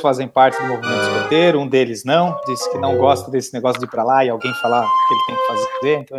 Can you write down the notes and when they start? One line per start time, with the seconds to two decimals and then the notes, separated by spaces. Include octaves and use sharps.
0.49 G4 A#4
0.82 G#2 D#3 G3 D6 D#6 F#6
1.24 G#4
2.26 C#5 D5 E5 C#6
2.43 C#6
2.60 B4 C5 F5 G#5 C6 D#6
2.72 G2 F3
2.85 F#4 A#4 B4 E5 F5 G5
2.99 E5
4.41 F6
4.82 C6
5.31 C5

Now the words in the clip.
fazem parte do movimento escoteiro, um deles não, disse que não gosta desse negócio de ir para lá e alguém falar que ele tem que fazer, então